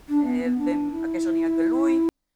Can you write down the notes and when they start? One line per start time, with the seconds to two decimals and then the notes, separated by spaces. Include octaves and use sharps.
0.09 D4
0.24 B3
0.42 B3
0.58 D4
0.92 E4